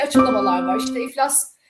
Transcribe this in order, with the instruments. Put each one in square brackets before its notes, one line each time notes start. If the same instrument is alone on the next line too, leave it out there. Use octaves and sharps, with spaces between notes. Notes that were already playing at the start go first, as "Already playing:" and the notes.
[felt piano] C4 D6